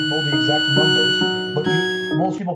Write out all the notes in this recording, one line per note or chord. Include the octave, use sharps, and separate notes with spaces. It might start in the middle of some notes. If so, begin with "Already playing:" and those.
Already playing: D#3 F#6
D#4
F#3
F#3
F#3 G#6
D#4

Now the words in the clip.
know the exact numbers but you most people